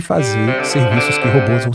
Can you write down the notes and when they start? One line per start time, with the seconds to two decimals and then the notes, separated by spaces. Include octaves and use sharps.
0.18 G3
0.47 C3
0.59 D3
0.69 F3
0.90 C3
0.96 D3
1.22 C3
1.48 C3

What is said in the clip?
fazer serviços que robôs vão